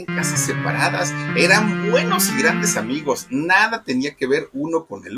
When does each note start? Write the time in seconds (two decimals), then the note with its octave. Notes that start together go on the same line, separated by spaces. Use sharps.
0.08 F3
0.22 D3
0.35 C#3
0.48 C#3
0.69 D3
1.28 F3
2.09 G3
2.29 A3
2.49 F3